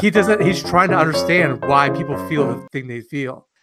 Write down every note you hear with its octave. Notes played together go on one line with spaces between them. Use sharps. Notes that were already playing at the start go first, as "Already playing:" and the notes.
F2 D5
C#3 E3
F2
C#3 E3
F2 C#5
C#3 E3
F2 C5
C#3 E3
F#2
C#3 F#3 A3 C4